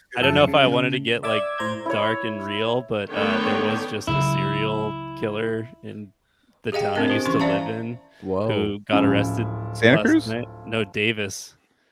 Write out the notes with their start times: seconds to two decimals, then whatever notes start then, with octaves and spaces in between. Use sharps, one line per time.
0.21 F#2 F3 E5 A5 C#7
0.48 C#3
1.23 D5 E5 D6 E6 G#6
1.58 A2 C5 A#5 G6 G#6
1.86 E4 C#5
3.09 D3 D#3 A3 B3 C#5 G5
4.07 C#2 C#3 F#3 E4
6.72 G4 G#4 D#5 F5 G5
6.95 C4 D4 A#4 D#5
7.08 E4 G4 C5
7.26 E3 C#4 C6 C#6
7.40 C5 D5 E5 F5 A5 A#5
8.93 D1 F3 C#4 E4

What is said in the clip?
I don't know if I wanted to get like dark and real, but uh, there was just a serial killer in the town I used to live in Whoa. who got arrested Santa Cruz. night. No, Davis.